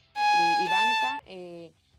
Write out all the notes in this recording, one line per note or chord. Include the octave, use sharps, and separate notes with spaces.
G#5
A5